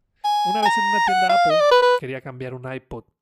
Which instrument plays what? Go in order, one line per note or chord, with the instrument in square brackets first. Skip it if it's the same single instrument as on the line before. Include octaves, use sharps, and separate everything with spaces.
[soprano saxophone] G#5
G#5
A#5
F#5
F5
D#5
D5
B4
B4